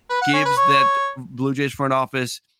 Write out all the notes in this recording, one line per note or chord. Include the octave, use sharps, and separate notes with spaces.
B4
F#5
C#4
B4
C#5